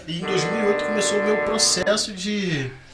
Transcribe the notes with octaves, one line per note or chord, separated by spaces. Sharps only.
B2 D3 D#3